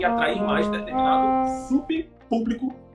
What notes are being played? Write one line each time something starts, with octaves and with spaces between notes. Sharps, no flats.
A#3
G#3
C4